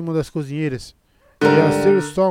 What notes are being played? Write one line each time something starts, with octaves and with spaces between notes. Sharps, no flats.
G#2 D3 G3 A#4